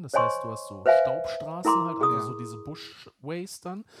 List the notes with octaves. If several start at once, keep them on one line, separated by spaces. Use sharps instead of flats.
C5 C#5 D#5 G#5 C6 C#6
B4 C5 E5 F5 G#5
E4 A#4 A#5 C6 D6
G#4 D#6